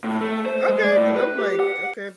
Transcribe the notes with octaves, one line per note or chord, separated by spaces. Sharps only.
A2
A3
C5
G#3
D5
A2
B4
G4
F#5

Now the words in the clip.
Okay. I'm like, okay,